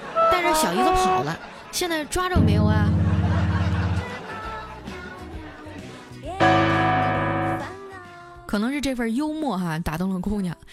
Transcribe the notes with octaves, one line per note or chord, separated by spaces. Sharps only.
E5
D#4
F#4
F2 G#2 D#3
G#1 E4 C#5 F#5 D6 G#6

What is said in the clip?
带着小姨子跑了，现在抓着没有啊？可能是这份幽默哈打动了姑娘，